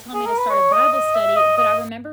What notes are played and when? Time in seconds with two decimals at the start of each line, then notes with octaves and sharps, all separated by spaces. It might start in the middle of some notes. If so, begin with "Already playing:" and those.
0.14 G#4
0.26 A#4
0.37 B4
0.50 C#5
0.72 D#5
0.93 D#5
1.15 E5
1.36 D#5
1.58 D#5